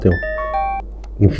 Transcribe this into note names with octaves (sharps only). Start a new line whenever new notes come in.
A6
D#5
C#6
G5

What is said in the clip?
jo. Už